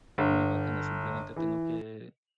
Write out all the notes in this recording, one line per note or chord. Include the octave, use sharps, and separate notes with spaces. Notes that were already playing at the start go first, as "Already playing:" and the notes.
G1
E3